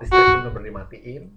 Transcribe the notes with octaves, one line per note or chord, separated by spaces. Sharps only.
F#4